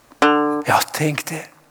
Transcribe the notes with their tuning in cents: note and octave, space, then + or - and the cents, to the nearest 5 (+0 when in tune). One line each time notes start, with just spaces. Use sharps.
D3 +15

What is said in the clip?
Ja, tenk det.